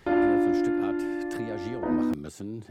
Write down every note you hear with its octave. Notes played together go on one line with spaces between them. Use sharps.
D4 F4
B3 D#4